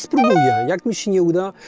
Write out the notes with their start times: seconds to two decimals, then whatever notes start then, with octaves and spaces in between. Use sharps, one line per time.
0.18 G5
0.23 D#5
0.29 C5
0.35 F#5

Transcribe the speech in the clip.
spróbuję. Jak mi się nie uda,